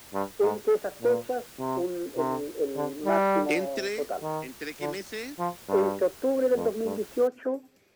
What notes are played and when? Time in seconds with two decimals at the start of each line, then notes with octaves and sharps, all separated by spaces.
0.13 G2
0.43 G#2
1.00 A#2
1.58 C3
2.17 C3
2.76 D3
3.06 G3
4.22 D#3
4.80 D3
5.39 F3
5.68 G2
6.56 F2
6.85 G2